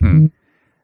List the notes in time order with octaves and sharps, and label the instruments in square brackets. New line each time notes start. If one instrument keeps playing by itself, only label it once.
[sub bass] E2
F2
D#3